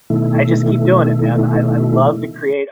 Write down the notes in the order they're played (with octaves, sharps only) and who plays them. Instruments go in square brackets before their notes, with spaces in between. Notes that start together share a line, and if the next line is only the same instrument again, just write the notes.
[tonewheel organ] B2 D#3 A3 E4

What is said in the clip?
I just keep doing it, man. I, I love to create.